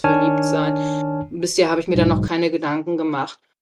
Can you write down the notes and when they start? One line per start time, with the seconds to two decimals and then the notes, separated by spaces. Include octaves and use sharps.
0.04 D#3 D4 C#5 G#5 A5 F6
1.95 B1 G#2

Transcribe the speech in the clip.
Verliebtsein. Bisher habe ich mir da noch keine Gedanken gemacht.